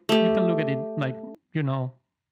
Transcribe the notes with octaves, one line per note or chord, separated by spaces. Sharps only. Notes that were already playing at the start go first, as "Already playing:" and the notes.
A3 G4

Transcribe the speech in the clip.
you can look at it like you know,